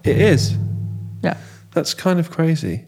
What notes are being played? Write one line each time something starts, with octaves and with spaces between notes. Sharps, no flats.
G#2 D3 E3 F3